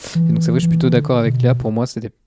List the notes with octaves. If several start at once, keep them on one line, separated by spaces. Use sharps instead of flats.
E3
E3
D3
B2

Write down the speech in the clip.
Et donc c'est vrai, je suis plutôt d'accord avec Léa. Pour moi, c'était